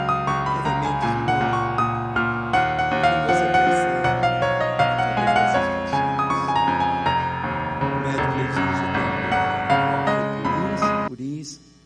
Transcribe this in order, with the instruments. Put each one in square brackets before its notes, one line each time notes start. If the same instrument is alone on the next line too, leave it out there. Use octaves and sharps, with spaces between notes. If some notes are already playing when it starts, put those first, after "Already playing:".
Already playing: [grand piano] C#2 F#3 F5
D#6
C#2 C#6
B5
C#2 A#5
G#5
A#2 G#5
F#5
A#2
C#6
A#2 D#6
A#2 F6
D#2 F#5
F#5
D#2
F5
F3 F#5
F#5
F3
B1 F#5
F5
B1 C#5
D#5
B1 F5
F#5
G#3 G#5
F5
F#5
F2 C#5
C#3 G#5
D#6
F2 C#6
G#5
A#5
F2
G#5
F1 A#5
D#2
C#3
F1
F#2
G#1
G#1 F#5
C#3 F5
G#3 D#5
F2 B5
G#3 D#6